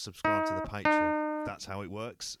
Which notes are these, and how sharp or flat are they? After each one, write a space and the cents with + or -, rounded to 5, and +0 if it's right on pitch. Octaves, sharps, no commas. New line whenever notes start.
D#4 +30
D#4 -40